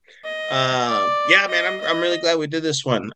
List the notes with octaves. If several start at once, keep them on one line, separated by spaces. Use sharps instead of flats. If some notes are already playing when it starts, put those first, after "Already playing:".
D#5
D5
D#5
D#5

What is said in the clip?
Um, yeah, man, I'm I'm really glad we did this one.